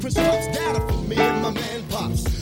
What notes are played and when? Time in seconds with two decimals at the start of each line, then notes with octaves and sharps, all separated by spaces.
0.16 G#3 E4 G#4
0.33 A4
0.65 A#2
1.17 D4 G4 A4 C#5 F#5 A5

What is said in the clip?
Chris drops data for me and my man Pops.